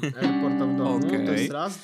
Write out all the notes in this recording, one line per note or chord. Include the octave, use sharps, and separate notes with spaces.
G3 C#4 D4 F#5